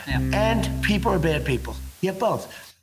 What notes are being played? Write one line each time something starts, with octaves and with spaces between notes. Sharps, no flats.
C2 C3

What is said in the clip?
Yeah. and people are bad people. You have both.